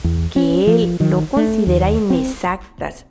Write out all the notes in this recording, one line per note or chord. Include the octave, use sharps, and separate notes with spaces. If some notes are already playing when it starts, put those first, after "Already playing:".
E2
C#4
F3
D#3
A3
D#2
C4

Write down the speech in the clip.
que él no considera inexactas,